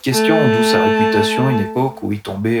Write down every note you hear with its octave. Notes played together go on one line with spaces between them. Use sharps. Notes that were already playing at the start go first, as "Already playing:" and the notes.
A3 A5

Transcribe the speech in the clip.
questions, d'où sa réputation, une époque où il tombait